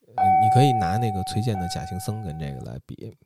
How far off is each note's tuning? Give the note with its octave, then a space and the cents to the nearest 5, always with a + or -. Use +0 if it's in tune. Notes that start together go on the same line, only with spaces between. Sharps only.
F#5 +35
F#5 +40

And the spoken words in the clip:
嗯，你可以拿那个崔健的《假行僧》跟这个来比。